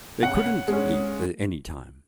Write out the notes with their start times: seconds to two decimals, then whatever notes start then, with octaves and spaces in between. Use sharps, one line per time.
0.23 C#3 F#5
0.68 G#3 C#4